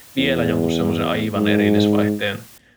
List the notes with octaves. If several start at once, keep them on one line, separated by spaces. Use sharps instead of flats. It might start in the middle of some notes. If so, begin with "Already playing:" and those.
E2
G#2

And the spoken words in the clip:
vielä jonkun semmoisen aivan erillisvaihteen